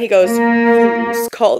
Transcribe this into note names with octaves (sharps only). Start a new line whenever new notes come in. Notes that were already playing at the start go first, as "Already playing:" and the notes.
A#3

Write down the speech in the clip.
he goes, Fools call